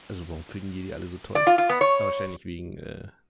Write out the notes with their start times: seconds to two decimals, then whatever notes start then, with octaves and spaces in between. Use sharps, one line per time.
1.35 D5
1.47 F4
1.58 F4
1.69 B3
1.81 C#5